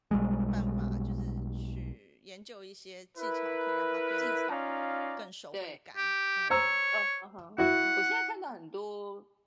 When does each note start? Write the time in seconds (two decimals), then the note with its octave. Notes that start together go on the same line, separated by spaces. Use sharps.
0.11 B1 G3 G#3
3.17 E4 A#4 B4
4.49 C#4 D#4 F4 D5 F5 A#5
5.97 G4
6.50 C5 C#5 A#5 E6
7.58 E4 F#4 F#5